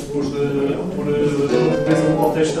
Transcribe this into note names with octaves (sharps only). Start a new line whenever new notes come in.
D#3 B3 E4 F#4
C5
F#2 D3
G#5